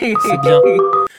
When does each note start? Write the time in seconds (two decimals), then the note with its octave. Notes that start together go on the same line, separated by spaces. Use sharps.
0.15 D#6
0.30 F5
0.46 B4
0.63 G4
0.79 D6
0.93 D#6